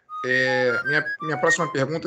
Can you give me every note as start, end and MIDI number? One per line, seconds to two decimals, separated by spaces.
0.10 0.27 87
0.29 0.44 94
0.47 0.62 80
0.68 0.81 89
0.85 1.01 91
1.05 1.15 92
1.20 1.29 86
1.33 1.46 78
1.47 1.54 94
1.59 1.72 84